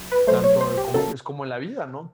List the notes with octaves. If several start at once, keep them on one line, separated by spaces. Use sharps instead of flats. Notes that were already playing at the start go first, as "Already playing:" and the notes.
Already playing: F#3
B4
B2 F#3 A3 C5
C#5
C5
G4
C#3 F#3 A#3 A4